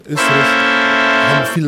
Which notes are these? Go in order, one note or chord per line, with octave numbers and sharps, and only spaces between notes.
A#3 C#4 E4 A4 C5 E5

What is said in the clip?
Österreich, haben viele